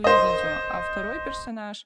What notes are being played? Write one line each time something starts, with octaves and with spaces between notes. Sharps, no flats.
C5 D#5